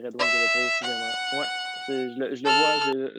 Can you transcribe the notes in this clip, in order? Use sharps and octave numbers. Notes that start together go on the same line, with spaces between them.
E5
F#5
A4 F6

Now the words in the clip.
Red Wings de Détroit au sixième rang. Ouais, je le, je le vois. Je,